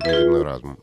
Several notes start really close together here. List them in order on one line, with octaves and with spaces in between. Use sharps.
E5 B4 G#4 F4